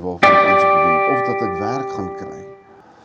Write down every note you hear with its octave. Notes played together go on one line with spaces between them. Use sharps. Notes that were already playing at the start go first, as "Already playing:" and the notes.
G4 D5